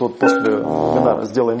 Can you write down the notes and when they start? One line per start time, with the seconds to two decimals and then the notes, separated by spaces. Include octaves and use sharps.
0.23 C#4 B4
0.63 D#2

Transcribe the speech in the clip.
вот после вебинара сделаем